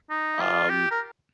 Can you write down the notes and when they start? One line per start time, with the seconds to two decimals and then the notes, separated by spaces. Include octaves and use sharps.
0.10 D#4
0.40 F4
0.70 G4
0.91 A#4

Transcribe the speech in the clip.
Um,